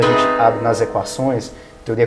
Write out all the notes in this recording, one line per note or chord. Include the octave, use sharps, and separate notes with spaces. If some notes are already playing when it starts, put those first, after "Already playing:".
A3 C4 D#4 G#4 B4